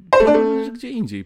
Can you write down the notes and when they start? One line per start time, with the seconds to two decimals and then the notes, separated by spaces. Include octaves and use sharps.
0.13 C5
0.20 A3
0.27 D4
0.34 A3